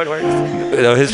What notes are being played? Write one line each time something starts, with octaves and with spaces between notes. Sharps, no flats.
D3 A3 C4 F4